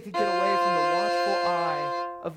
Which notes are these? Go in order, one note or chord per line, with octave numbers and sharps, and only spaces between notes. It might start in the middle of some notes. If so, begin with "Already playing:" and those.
F4 C5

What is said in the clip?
could get away from the watchful eye of